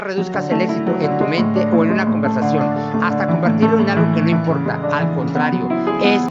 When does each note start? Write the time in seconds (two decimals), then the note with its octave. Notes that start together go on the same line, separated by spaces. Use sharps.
0.18 F#3
0.34 D3
0.51 A3
0.69 E4
0.86 F#3
1.04 D3
1.21 G#3
1.38 A2
1.55 D4
1.72 A2
1.90 G#3
2.07 A2
2.24 A3
2.42 D3
2.59 D4
2.76 A4
2.94 A3
3.10 D3
3.28 E3
3.46 A2
3.62 A3
3.80 A2
3.96 E3
4.14 A2
4.32 E3
4.49 C#3
4.66 G#3
4.83 D4
5.00 E3
5.17 C#3
5.35 B3
5.52 F#3
5.70 E4
5.87 G#4
6.04 B3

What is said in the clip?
reduzcas el éxito en tu mente o en una conversación hasta convertirlo en algo que no importa. Al contrario, es